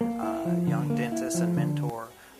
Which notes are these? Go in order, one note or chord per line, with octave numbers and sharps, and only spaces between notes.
A#3
E4
F3
D3
A#3
E4
F3
D3